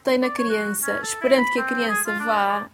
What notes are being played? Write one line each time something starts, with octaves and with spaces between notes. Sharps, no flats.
D5
C#5
F#4
C#4
A4
E4
B5
C4
G#4
F4
D4
D5